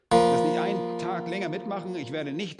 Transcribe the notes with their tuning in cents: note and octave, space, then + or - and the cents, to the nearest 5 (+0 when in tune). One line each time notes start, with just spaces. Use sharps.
F3 +0 A#3 +0 B4 -20